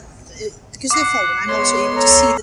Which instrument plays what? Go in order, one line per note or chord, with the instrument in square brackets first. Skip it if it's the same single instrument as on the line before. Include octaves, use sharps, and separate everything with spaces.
[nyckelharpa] F#5 [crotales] D6 C7
[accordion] G#3 C#5 [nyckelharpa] B3 C6
[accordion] A4 C#5 A#5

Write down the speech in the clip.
uh, because they're following, I'm also able to see the